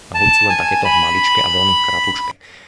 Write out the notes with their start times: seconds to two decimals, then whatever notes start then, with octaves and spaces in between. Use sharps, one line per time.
0.14 A5
0.49 G#5
0.85 B5